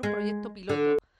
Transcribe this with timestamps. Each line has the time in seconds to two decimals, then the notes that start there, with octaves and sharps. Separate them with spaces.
0.03 G#3
0.69 D3